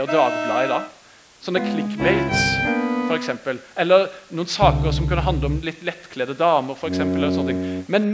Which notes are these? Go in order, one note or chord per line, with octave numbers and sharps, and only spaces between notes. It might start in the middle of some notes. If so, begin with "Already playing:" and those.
D#4 E5
G#3 B3 F4
C#2 C#4 E4 F4 F#5
G1 C2 G5
A#3 B3 D4
C2 D3
F#2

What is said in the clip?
og Dagbladet i dag. Sånne clickbates, f.eks. Eller noen saker som kunne handle om litt lettkledde damer. For eksempel, eller sånne ting. Men